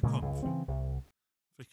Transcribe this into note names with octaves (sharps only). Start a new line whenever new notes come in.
A#2 C#3 G#3 A#3
C#2 C#3
C#3 E3 G3 C4
C2